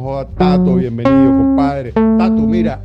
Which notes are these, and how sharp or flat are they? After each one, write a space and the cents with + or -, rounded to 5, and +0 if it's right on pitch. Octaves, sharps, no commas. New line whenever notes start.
F#3 -30
C#4 -40
A3 +15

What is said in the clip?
joda, Tato, bienvenido, compadre. Tato, mira,